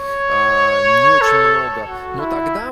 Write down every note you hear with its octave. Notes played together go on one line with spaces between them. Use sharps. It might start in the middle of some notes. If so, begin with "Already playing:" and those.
Already playing: C#5
A4
F#4
E4